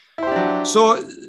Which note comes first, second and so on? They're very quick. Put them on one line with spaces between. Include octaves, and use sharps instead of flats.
E4 C5 G4 D4 F#3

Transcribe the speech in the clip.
Så